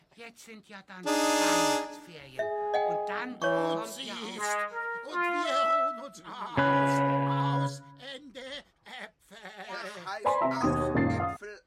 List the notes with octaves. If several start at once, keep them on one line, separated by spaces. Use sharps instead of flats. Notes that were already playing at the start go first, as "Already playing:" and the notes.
D4 D#4 G#4
G#4 E5
D#5 F#5 G5
E3 C#5 C#6
G#3
A#4
F4
E5
C#3 C#4 B4
B4 C5 D5 G#5 B5 C6
C3 E5 A#5
D#2 B2 D#6 G#6
F#1 C#2 A#2 D#3 A6 C7
F5 D#6